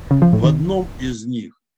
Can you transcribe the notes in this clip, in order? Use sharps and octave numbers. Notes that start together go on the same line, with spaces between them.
C#3
F3
A2
D#3